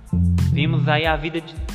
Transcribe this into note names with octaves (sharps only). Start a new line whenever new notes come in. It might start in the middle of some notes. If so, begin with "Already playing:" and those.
F2 F3
C3
E3
C3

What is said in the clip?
Vimos aí a vida de